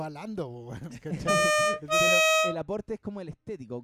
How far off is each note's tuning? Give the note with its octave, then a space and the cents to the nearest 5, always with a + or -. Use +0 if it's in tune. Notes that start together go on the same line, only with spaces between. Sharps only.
D#5 -45
D#5 +35